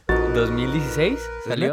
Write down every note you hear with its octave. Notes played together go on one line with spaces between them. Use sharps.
A#1 F2 D#4 F#4 A#4 B4 A6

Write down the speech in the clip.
¿2016 salió?